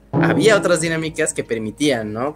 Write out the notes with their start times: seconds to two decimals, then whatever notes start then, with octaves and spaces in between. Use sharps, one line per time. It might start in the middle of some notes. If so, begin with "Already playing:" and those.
0.14 C#3 E3 D4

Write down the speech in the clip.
había otras dinámicas que permitían, ¿no?